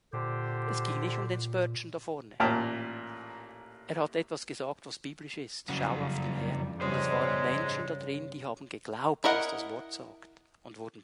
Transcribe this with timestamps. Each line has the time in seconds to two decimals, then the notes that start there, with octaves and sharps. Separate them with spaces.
0.13 A#2 D3 G4 C5
2.40 A1 A#2 G5 A5 A#5 F6
5.69 F2 C#3 F#3 G3 F#5
6.81 G2 C#3 G#3 D4 G#4 C5
9.24 E4 A#4 D#5 F#5